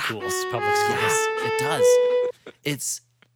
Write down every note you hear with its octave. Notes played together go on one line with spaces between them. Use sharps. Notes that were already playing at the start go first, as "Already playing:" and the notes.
F#4
G#4
A4
A4
B4